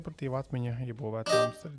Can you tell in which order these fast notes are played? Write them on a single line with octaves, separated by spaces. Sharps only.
D4 D#5 G4